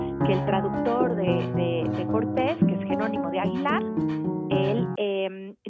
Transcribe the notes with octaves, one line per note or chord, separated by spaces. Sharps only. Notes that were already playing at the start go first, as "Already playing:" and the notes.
Already playing: C#2
C#3
G#3
D4
F3
B2
B2
G#2
G#2
A2
G3
C#4
C#4
F#3
A3
D#3
F#3
C#3
F#3